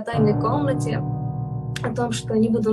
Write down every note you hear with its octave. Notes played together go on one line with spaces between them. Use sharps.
E1 B1 A#2 D3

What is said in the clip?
тайной комнате, о том, что не буду